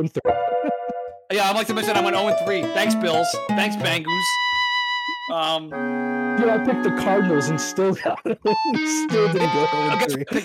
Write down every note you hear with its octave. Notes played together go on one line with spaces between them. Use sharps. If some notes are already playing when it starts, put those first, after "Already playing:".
B4 D5 F5
F#4
G#4
F4
E5
D5
D5
E4
A3
F5
C#5
G#3
C3
B5
C#3 B3 G#4 G5
F#3 D4 G#4
A5
D#4
E3 B4
C5 A5